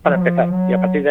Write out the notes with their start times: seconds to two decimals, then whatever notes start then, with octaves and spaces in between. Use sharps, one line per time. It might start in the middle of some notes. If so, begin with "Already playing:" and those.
0.06 F3
0.13 F#3
0.21 F3
0.51 F#3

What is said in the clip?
para empezar. Y a partir de